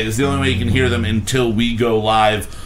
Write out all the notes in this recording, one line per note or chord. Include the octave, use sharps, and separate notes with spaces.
F#2